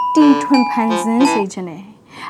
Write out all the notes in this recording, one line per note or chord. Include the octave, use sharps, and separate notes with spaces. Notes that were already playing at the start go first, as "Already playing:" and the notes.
Already playing: B5
D3
G#5
F3
F3
E3 A5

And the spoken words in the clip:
တီထွင်ဖန်ဆင်းစေခြင်းတယ်